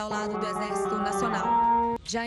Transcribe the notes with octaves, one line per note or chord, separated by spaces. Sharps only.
G#3 G#4
F#3 F#4
G#3 G#4
G3 G4
F#3 F#4
G3 G4
G3 G4
F3 F4
A3 A4
A#3 A#4